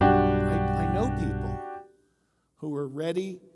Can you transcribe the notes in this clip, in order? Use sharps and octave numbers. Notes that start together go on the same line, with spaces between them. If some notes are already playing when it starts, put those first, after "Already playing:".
B1 G2 D4 F#4 G4